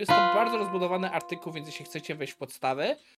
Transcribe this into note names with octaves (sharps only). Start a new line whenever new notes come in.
F4 B4